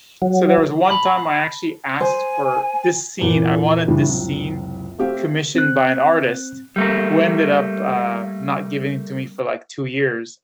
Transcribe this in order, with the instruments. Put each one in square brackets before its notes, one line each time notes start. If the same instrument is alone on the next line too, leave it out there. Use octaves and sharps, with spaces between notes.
[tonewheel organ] F#3
[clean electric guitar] A5 B5
[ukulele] C5 [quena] G#5
[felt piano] E2 A#2 E3
A2 C#3 E3 G3 D4
F#1 C#2 C3
A3 C4 G4 E5 F5
[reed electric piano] C4 F#6
[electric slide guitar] G3 A3 A#3